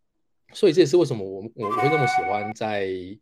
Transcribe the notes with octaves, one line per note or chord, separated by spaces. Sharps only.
C6
D6
F#5